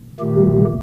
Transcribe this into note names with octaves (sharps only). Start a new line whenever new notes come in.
A#2 D#3 A3 G4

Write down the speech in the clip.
hmm